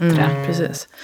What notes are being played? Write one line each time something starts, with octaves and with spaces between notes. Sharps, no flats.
C#3